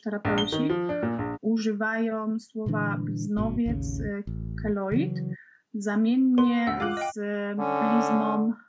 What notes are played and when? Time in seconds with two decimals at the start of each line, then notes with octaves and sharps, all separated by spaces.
0.25 A#1
0.38 G7
0.52 D#3
0.70 F3
0.89 D4
1.03 A#2
1.19 A#1
2.66 A#2 D3 E3 D4
3.37 G#1 G2 B2
3.66 A1 D#2 C#3
4.27 A1
4.92 C#3 E3 F#3
6.38 B3 C6
6.67 D2 F#5 E6
6.80 F4 D6 F#6
6.97 D#5 G5
7.59 D3 C#4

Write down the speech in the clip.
terapeuci używają słowa bliznowiec, keloid, zamiennie z blizną